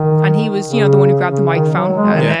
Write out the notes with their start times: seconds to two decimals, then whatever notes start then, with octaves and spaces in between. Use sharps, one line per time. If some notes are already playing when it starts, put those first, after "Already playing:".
Already playing: D#3
0.65 C#3
1.31 C#3
1.53 D#3
1.75 F#3
1.96 G#3
2.13 D#3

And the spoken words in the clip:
and he was, you know, the one who grabbed the microphone and Yeah.